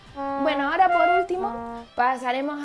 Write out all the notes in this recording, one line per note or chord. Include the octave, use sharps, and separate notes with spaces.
C#4
F5
A#3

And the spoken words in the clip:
Bueno, ahora por último pasaremos